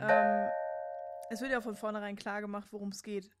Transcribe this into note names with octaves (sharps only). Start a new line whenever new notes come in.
C#5 D#5 F5 A5 G6 A#6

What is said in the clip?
ähm, es wird ja von vornherein klar gemacht, worum es geht.